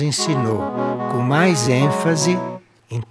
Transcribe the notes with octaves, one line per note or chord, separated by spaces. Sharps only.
G#3 F#4
E4
F#4
G#3
C#4
B3
B2
C#4
G#3 F#4
G#3
G#4
G#3
F#3 F#4
B2
E4
F#3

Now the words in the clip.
ensinou com mais ênfase em